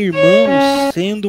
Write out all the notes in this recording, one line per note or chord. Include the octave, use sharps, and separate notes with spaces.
C#5
C#4